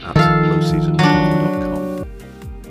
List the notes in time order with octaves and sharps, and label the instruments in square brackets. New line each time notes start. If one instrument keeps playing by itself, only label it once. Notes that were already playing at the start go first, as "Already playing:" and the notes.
[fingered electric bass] D#3 F3 [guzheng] A4 F5
[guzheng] F#3 D4